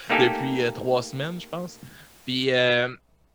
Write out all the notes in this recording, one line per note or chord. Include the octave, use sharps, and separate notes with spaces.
A3 A#3 D#4 G4 A4 G#5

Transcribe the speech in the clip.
depuis euh, trois semaines, je pense. Puis, euh,